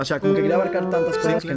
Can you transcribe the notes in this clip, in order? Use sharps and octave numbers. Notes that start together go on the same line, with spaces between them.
G3
G3
B4
F4
F#3
B4
A4
A3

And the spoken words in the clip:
O sea, como que quería abarcar tantas Sí, cosas claro.